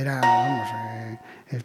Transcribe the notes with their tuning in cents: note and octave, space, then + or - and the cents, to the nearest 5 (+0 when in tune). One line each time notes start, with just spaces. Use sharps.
F4 +0 F#5 +0 A#5 +0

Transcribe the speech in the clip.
era, vamos, eh, el